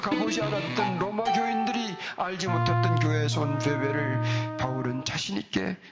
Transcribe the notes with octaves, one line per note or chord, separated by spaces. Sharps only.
B3 D#4
E4
C#2
E3 D4
B2
G#5 A5
F#4 G4 A4 G5
A#2 F4
D#4